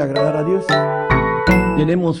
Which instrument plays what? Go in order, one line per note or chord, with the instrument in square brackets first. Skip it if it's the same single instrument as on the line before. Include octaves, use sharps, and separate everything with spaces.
[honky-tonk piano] A4 C#5 [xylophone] E5
[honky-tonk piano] D3 G4 [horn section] A4 B4 [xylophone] E5 E6 A6
[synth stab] A1 C3 [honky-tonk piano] C#6 A#6 C#7
[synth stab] A#1 F#3 E7 [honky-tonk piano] E3 [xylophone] F#6 C7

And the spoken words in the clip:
agradar a Dios. Tenemos